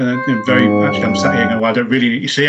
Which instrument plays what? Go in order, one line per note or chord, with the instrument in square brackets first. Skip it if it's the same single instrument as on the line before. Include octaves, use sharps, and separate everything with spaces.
[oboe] C5
[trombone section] G#2 [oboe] C#6
[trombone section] F#2 G3
[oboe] F#5